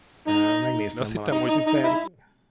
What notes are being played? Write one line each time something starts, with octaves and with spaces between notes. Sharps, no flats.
D#4
D#4
D#4
D#4
E4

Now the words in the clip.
Megnéztem azt hittem, hogy, szuper...